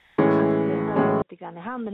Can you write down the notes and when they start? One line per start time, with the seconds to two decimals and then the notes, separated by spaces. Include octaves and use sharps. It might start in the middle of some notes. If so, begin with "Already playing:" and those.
0.18 A2 E3 G#3 C#4
0.96 A2 E3 G#3 C#4